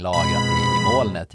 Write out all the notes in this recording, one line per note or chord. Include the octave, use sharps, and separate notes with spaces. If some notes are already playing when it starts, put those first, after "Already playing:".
F2 B2 G#3 B5